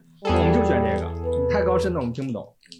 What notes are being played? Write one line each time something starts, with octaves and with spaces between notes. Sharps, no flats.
E2 G3 G#4 A4
B4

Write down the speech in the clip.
我们就选这个，你太高深的我们听不懂，